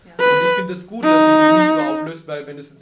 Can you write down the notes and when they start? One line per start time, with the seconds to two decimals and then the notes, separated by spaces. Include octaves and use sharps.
0.20 B4
1.03 D#4